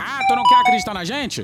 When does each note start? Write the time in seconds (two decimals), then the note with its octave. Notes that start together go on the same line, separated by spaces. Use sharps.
0.21 G5
0.45 B5
0.65 F#5